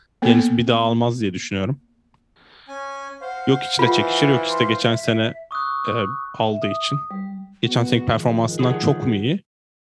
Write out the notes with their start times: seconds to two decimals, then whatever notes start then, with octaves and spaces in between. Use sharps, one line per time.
0.22 A#3 B3 A4
2.69 C#4 G#5
3.21 C5 F5 F#5
3.79 E3 F4
4.49 C6
4.87 E5
5.51 C#6 D#6 E6 F#6
6.49 E5
6.62 D#6
7.11 G3
7.65 F#1 B3 F#4
8.11 D#3 F3 G#3
8.59 G#4 C#5 F#5